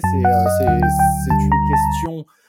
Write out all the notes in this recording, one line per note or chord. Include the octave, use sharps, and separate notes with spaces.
F#2 F#3 A5
F#5
D#5
D2 D3 F#3 F#5
G5
G5
D2 D3 G3 A5
A#5
A5